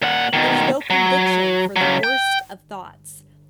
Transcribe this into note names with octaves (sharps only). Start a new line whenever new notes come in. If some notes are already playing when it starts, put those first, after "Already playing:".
A#2 F#5
B2 D#3
F#3
C#3 F#3
G5